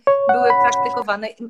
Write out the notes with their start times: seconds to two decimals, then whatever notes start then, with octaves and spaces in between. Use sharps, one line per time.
0.07 C#5
0.29 F#5
0.50 B5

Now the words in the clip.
były praktykowane.